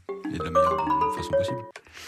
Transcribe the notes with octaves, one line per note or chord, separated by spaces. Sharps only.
G4
D#4
A#4
C#5 D6
C6
G4
A#5
D#4 B5
A4 B5
F4
C#5
F4